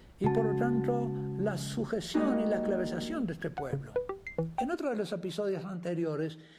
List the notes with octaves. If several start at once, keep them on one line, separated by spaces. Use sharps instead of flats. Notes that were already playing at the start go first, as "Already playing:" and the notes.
C#3 G#3 C#4 F#4 A5
G3 G#3 A#3 D#4 F#4
G#6
F#5
C#3
B4
G4
C7
E3
G5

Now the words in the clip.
y por lo tanto la sujeción y la esclavización de este pueblo. En otro de los episodios anteriores